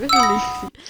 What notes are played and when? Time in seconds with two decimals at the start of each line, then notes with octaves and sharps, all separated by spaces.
0.09 E6
0.13 F#5
0.16 D#6
0.20 B5
0.23 A#6